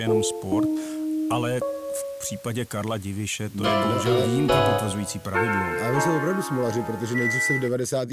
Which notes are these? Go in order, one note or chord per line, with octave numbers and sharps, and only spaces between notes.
F4 A4
D#4
C#5
E4 F4 C5 D5 E5
A#3 F#4 A#4
G#2 C#3 G#4 B4 C#5 E5
F4 A4 C5
C#4 D#4
B6